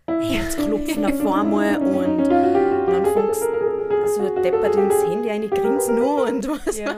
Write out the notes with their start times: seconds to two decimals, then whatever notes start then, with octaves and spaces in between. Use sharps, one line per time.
0.08 E4
0.58 D4
0.97 D4
1.07 C#4
1.20 D4
1.32 D#4
1.44 E4
1.56 D#4
1.69 D4
1.81 C#4
1.93 C#4
2.05 D#4
2.18 C#4
2.30 F4
2.43 F#4
2.55 G4
2.72 F#4
2.88 G4
3.04 G#4
3.17 A4
3.29 A4
3.41 A#4
3.53 A#4
3.61 G#4
3.66 A4
3.79 G#4
3.90 G#4
4.03 G#4
4.19 F#4
4.36 F#4
4.53 A4
4.65 G#4
4.77 G4
4.90 G#4
5.52 G4
5.64 A#4
5.76 B4
5.88 A#4
6.01 B4
6.17 A#4